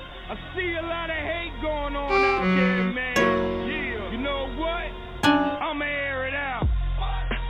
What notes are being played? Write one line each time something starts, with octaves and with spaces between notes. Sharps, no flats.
G4
F#3
F#3 A#3 E4 C#5
F#2 D4 G#5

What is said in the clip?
I see a lot of hate going on out there, man. Yeah. You know what? I'ma air it out.